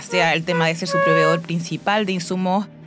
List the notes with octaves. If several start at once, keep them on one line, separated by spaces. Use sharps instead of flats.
A#4
B4
C#5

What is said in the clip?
sea el tema de ser su proveedor principal de insumos